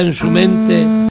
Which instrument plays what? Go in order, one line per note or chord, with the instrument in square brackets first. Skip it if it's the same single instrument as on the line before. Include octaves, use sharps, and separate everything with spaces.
[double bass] A3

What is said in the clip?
en su mente